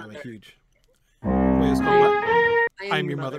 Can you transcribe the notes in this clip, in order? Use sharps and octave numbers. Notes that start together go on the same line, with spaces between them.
C2
G#4
A#4